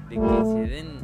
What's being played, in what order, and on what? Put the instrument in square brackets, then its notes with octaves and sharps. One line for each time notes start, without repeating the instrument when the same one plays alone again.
[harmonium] A#2 G3 A#3 [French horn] A3